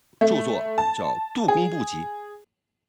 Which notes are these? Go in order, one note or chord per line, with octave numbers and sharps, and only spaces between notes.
A3
A5
G#4